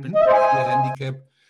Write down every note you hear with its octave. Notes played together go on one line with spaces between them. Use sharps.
D#5
E5
C5
G#5